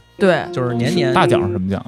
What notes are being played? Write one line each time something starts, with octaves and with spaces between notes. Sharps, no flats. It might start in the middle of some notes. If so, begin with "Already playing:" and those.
F3
F4
A#3
F3
F3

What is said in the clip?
对，就是年年大奖是什么奖？